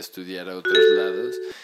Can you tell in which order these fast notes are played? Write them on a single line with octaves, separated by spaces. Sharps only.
F#4 G4 A4